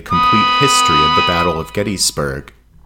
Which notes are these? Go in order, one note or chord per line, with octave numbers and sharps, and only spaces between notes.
B5 D#6